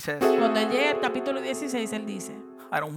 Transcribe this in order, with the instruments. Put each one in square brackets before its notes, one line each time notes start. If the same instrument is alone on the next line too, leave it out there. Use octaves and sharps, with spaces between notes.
[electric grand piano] C4 F#4 G#4 A4 E5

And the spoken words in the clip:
says, Cuando llega al capítulo 16, él dice, I don't